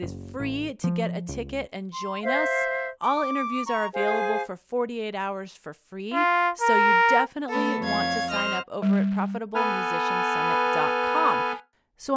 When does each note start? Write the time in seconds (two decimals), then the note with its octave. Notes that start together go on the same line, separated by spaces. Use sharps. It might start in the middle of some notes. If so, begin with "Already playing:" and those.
0.02 F#1
0.40 A1
0.84 F3
1.29 C#2
1.91 C6
2.23 C5 E5 F5
3.01 D6
3.66 A#5 C#6
3.93 G#4 C5 F5 G#5
6.13 F4
6.61 A#4
7.49 A3 B3 A4
7.81 F2 C#5 F5 G#6
8.30 C5 D#5 F6
8.82 G3
9.55 B3 A4 B4 G#5 F6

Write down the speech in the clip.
is free to get a ticket and join us. All interviews are available for 48 hours for free. So you definitely want to sign up over at profitablemusiciansummit.com. So,